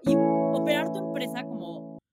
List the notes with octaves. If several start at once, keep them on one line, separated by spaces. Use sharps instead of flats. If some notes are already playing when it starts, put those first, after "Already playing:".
E3 A3 C#4 E4 C#5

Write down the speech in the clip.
Y operar tu empresa como